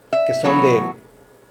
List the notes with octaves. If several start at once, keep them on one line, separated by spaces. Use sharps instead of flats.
E5
E3 F#3 B3 F#4 A4 C#5